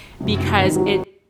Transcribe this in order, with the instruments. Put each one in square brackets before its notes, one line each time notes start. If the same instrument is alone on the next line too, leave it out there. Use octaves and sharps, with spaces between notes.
[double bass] F#2 [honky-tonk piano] C3
[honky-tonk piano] C3
[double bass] G#2 [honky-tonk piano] D#3
[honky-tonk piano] F#3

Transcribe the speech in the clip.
because it,